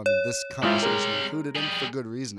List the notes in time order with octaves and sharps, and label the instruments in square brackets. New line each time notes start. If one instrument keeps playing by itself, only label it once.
[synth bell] C#5
[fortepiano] G#2 E4 F4 [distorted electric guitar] C3 G3
[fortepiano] G#3 A#4
[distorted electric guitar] G3 G#4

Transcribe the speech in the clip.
I mean, this conversation included, and for good reason.